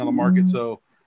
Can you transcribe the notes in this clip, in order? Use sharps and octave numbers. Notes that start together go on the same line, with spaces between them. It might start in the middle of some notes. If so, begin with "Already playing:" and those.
D4
B3
D4
F#3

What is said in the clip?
on the market. So